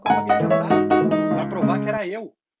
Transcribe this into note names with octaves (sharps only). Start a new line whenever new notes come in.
G#5
G#2 F#5 A#5
D#5 F#5
E3 G#3
C#5 E5
G#2 D#4 F#4
D#4 F#4
E3 G#3
D#4
C#2
C#3 G#3